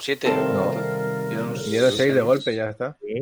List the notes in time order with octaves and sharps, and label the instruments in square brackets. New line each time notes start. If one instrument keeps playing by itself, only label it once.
[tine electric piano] C3 D#3 G3 [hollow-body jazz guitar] C4 A4 [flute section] D#4 F4 A#4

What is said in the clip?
Siete. O No. no. Dieron 6 de golpe, ya está.